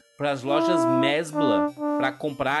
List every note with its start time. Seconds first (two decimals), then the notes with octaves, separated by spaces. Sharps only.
0.48 E4
1.35 D4
1.79 D4